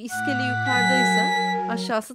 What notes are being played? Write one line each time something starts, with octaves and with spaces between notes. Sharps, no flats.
A2 F#5 D6 B6
F#3 A#4 G#5 B6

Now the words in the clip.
iskele yukarıdaysa aşağısı